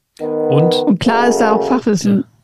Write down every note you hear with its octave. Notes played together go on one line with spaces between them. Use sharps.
D#3 B3
F#2 C#3 A3 A#3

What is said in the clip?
Und, und klar ist da auch Fachwissen ja.